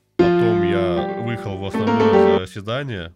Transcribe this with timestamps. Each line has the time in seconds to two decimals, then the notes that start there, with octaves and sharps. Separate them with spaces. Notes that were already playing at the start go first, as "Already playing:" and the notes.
0.19 F3 F4
0.96 G3 G4
1.74 A3 A4
1.87 A#3 A#4
2.00 A3 A4
2.13 G3 G4